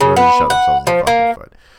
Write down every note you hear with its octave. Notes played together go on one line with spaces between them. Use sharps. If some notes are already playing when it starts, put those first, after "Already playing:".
C#3
B3
F#5
F3
A#3